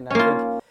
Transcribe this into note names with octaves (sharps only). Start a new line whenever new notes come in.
A#3 C#4 F4